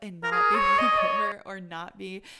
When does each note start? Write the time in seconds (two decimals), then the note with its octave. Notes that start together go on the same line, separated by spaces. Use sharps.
0.23 A#4
0.32 G#4
0.55 C#5
0.79 D#5
1.01 C#5